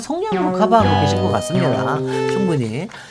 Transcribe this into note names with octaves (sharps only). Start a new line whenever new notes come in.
F#3
G2 B3 G#5
D#5
C3
A4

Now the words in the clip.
성량으로 커버하고 계신 것 같습니다. 충분히.